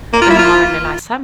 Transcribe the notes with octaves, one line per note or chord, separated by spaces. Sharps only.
A#3
F4
E4
F4